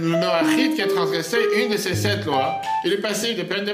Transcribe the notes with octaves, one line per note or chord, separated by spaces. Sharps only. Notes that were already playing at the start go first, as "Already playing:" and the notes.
E5
D#4
G4
G#4
G#2
G5
A5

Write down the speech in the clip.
Noachite qui a transgressé une de ces sept lois, il est passible de peine de